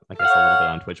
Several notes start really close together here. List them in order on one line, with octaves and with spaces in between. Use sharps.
A4 F5 F#5 C#5